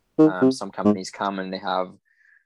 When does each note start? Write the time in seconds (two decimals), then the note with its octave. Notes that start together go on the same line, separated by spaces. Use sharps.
0.19 D#3
0.41 C3
0.85 G#2